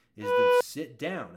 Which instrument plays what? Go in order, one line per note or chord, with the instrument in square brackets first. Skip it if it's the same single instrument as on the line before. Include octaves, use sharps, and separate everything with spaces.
[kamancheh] B4